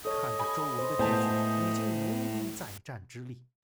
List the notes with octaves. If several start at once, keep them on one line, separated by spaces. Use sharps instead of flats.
A4 C#5 D#5
G#5 B5
C5
A2 G#3 B3 C5 G#5 A5